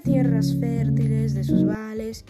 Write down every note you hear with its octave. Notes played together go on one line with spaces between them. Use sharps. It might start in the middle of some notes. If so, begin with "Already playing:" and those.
C#2 C#3 F3 A#3 C#4
D#2 C#3 A3
C3 F#3 A#3 D#4